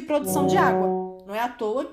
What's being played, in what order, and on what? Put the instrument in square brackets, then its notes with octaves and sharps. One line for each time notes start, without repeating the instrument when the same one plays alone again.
[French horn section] G2 D#3 F#3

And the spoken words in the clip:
produção de água. Não é à toa